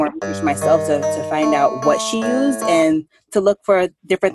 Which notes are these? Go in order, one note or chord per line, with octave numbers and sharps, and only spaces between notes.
G2
D#3
D#4
A3
A3
A2
A3